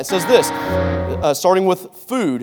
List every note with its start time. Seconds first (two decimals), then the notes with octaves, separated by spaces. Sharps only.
0.10 C#4 D#4 A#4
0.65 F2 F#3